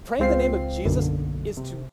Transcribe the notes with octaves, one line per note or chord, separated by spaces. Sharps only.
C#2 G#3 C4 F4 C7
B1 F#2 D3 A#3
C3